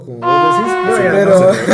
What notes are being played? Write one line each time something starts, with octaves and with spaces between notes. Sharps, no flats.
F4
F#4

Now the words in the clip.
como vos decís. Yo ya pero no sé.